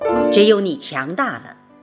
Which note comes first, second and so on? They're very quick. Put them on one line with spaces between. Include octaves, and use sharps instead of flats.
D5 A4 F4 A#3 D4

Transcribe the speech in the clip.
只有你强大了，